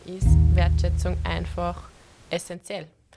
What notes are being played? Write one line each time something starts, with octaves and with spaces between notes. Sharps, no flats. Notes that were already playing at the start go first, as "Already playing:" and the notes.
A1 D#2